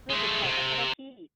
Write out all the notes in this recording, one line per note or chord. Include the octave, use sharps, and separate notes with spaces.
G#3 A3
C3